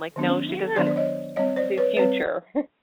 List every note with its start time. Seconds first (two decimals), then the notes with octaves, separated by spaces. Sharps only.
0.16 D#3 F#3 B3 D4
0.76 D#3 F#3 B3 D4 C5 D5
0.87 D5
0.96 C#5 D#5
1.36 G3 C4 C#5 D#5
1.56 C5 D5
1.78 B4 C#5
1.97 G3 C4 B4 C#5